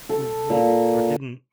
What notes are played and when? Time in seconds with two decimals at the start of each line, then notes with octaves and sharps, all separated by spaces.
0.09 A4
0.50 A#2